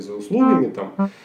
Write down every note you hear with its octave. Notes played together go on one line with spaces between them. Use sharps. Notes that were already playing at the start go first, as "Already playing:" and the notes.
C4
G3